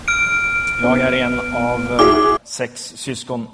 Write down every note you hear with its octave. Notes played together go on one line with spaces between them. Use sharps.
F6 D7
B3
E4 F#4 G#4 D6